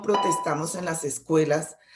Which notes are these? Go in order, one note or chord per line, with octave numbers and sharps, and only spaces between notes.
B5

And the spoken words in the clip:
protestamos en las escuelas,